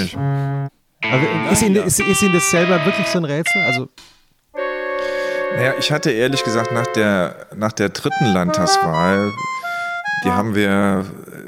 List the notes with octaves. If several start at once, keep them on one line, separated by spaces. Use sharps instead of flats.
C#3
A2
G4
E4 D#5
F5
D4 F#4 C5 C#5
F4 F#4 A4 C5
G5
D#4
G4
B5
C#6
C6
F5
G#5
B3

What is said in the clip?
nicht. Aber ist, Ihnen, ist, ist Ihnen das selber wirklich so ein Rätsel? Also naja, ich hatte ehrlich gesagt nach der, nach der dritten Landtagswahl, die haben wir,